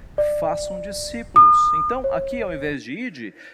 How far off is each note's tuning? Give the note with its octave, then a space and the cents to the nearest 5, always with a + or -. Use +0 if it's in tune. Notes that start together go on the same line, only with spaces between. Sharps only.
D5 +20
D#6 -40
C#5 -40